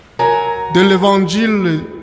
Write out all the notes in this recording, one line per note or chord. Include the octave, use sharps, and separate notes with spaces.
F#3 A#4 G#5